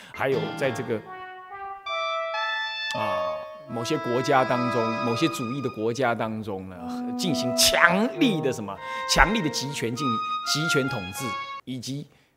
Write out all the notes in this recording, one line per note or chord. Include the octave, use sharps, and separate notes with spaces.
C7
E3 G#3 D4 F4 G4
A2 A#3
F#4
G4
E5 D6
A5
C#5 D#5
E4
G3 D#6
B3
E5
D#3
C5 A#5
A#3
D#6
F5 F6
G#5
C#5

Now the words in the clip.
还有在这个啊某些国家当中，某些主义的国家当中呢，进行强力的什么强力的集权进集权统治，以及